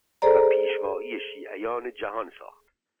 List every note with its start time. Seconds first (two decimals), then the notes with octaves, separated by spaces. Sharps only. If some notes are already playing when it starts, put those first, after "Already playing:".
0.22 G#4 A4 C5 D5 A#5